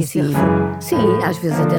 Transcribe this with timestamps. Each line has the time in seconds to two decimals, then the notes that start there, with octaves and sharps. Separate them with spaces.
0.34 F#2 C#3 E3 G#3
0.92 A2 F3 A3
1.51 D3 F3 A#3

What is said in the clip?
devias sim. ter Sim, às vezes até